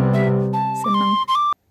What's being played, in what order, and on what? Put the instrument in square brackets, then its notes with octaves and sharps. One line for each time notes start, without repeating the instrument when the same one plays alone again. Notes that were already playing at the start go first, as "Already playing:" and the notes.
Already playing: [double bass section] C3 G3 B3
[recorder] E5
A5
D6
C6
C6
D6